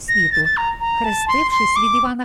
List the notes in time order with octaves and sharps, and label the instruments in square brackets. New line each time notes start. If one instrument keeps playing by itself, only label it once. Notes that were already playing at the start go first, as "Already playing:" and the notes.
[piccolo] A#6
A6
A6
A#5
A#5
A5
C6
C6
D6